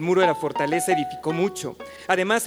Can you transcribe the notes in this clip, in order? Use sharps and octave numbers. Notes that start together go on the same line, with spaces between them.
A5
A#5
F#5
F#5
F#4
C#5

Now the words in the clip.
muro de la fortaleza edificó mucho. Además